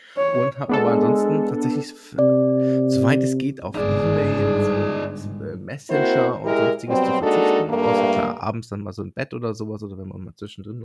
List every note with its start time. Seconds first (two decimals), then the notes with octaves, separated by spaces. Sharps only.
0.17 C#5
0.69 G#3 B3 D4 A4
2.19 C3 D5
3.75 G1 G#2 D#4 G#4 D5
5.90 A#3 C4 E4 F#4 A#4 C5
6.44 G#3 E4 G4 A#4
6.88 B2 F#3 G3 C4
7.21 G#3 A#3 D4 D#4 F#4 A4
7.69 G2 A3 A#3